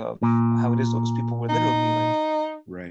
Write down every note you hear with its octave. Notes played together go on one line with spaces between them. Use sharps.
A#2
D#4